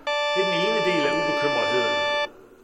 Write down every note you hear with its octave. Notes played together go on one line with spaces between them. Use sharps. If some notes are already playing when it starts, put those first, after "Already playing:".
D5 A5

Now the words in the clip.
Det er den ene del af ubekymretheden.